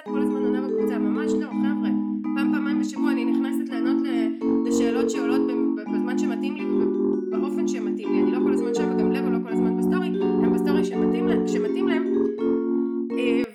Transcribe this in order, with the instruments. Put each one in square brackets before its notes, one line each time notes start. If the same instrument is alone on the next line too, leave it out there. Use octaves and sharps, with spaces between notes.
[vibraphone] G#3 B3 D#4 G#4
G#4
G4
A4
G#3 B3 D#4 G#4
A4
G#3 B3 D#4
G#3 B3 D#4
A#3 C#4 E4
A#3 C#4 E4
A#3 C#4 E4 A4
A#4
A#4
A4
A#3 C#4 E4 G#4
G#3 B3 D4 F4
G#3 B3 D4 F4 G4
G4
F#4
G4
F#4
G#3 B3 D4 F4
G#3 B3 D4 F4 G4
F#4
G4
A#4
F#3 A#3 D4 F#4 A4
F#3 A#3 D4 F#4
G4
F#3 A#3 D4 F#4 G#4
G4
G4
F#3 A#3 D4 F#4 A4
A#4
A4
G#4
A#3 C#4 F4 G4
F#4
G4
G#4
A#3 C#4 F4 A4
A#3 C#4 F4 A#4